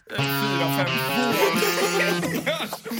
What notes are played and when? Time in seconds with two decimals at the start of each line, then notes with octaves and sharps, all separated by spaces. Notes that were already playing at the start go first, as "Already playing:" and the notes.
0.19 C#3
0.87 C3
1.10 C#3
1.32 E3
1.55 F3